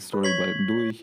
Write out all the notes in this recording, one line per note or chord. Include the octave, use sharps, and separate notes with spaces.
B4
C#5 C#6 G#6 B6 F#7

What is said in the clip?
Storybalken durch,